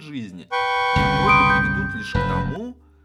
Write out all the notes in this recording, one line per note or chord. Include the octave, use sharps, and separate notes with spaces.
B4 G5 C#6
G1 C2 C#3
C6 D#6 D7
G6
F1 F#2 B4